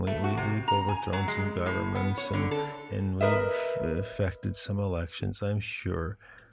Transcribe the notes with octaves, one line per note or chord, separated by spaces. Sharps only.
A3
F#4
C3
A#5
G#5
F#3
G#3
A2
B3
C#5
D3
A4
A#4 B4 D#5 E5